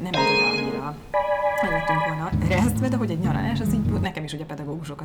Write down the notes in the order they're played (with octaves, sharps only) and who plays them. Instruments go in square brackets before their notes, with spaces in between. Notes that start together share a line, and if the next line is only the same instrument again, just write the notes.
[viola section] D3 G#3 A#3 [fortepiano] C5 A#5 [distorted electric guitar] G#5 [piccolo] D#7
[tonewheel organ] D5 G#5 B5
[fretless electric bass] D#2 G#2 D3
A2
G1 C#2 C#3 A3
C#2 E3 G#3
G1 F#2 A#2 D#3